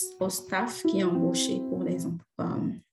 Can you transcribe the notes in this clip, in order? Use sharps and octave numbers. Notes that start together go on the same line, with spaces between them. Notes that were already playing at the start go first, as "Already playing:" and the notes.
Already playing: F#4
E4
C4